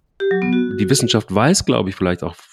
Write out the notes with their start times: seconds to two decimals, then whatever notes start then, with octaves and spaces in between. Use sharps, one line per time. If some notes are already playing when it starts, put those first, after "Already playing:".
0.20 G4
0.31 F#3
0.42 B3
0.53 F#4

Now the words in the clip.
Die Wissenschaft weiß, glaube ich, vielleicht auch